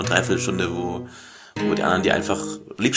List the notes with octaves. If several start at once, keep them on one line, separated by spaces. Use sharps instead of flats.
B2
D#3 G#3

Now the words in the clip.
eine Dreiviertelstunde, wo, wo die anderen, die einfach, liegt